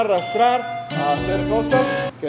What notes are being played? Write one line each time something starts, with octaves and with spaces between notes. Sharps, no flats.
F5
D3 E3 D4
G1 C2 B2
C2 C#3 B3 C#5 G#6